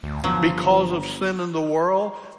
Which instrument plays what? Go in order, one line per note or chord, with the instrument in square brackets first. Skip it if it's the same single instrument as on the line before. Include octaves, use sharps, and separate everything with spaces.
[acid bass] D2
[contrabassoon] G1 [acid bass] F3 [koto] F#3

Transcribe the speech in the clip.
because of sin in the world,